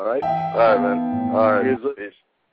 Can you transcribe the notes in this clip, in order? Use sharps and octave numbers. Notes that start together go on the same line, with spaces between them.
E3 E5 G5
B3 F5 A5
A2
A2